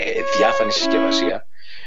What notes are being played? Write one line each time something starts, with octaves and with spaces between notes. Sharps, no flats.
C#5
C#4 E4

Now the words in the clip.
διάφανη συσκευασία